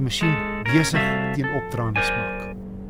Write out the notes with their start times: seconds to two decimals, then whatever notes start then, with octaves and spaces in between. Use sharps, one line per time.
0.21 G#3 A4
0.66 C#4 A#4
0.93 C3 G3 F#4 A4 E5 F5
1.44 A4
1.96 A#4 C5 D5 G#5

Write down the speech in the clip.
masjien besig teen opdraandes maak.